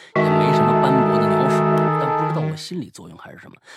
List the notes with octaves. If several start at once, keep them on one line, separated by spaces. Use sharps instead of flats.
D#3 G#3 D#4 F#4 G#4 A4 E5